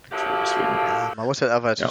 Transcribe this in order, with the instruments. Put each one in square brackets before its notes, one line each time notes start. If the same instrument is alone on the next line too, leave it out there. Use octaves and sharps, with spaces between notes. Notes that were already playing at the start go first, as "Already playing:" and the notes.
[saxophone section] D3 F3 F#3 A#3 E4 G4